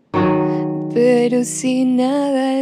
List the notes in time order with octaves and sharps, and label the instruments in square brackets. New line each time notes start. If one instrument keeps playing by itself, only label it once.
[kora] D#3 F#3 F#4 G#4